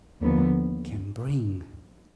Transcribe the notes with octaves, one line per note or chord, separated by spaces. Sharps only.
D#2 D3 F3 B3